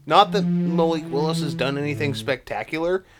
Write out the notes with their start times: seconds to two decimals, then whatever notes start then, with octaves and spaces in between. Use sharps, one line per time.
0.18 F3
0.82 E3
1.77 A2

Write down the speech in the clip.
Not that Malik Willis has done anything spectacular.